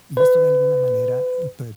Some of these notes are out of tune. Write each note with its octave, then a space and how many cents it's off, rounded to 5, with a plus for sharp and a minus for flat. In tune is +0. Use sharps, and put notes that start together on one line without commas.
B4 +35